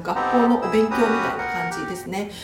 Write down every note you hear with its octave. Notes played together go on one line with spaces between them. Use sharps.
B3 C4 D#4 G4 A4 A#5
E4 G#4 E6
C#4 F#4 G4 B4 A#5 D#6
A#4 F#5
G4